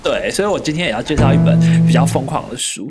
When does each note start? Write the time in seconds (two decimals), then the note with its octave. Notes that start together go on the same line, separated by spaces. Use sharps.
1.18 A#2 E3